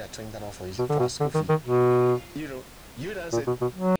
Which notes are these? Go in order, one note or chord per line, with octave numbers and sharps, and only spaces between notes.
B2
D3
B2
D3
D#3
D#3
B2
A#2
B2
B2
F#3